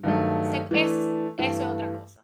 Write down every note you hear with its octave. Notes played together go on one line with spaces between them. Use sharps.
G2 D#3 F#3 A3
E3 A3 D4
G2 E3 A3